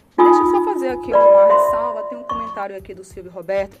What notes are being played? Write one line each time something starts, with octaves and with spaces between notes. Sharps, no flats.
D#4 F4 G#5 B5 D#6 E6
B4 D5 B5
C5 E5 C6
C#6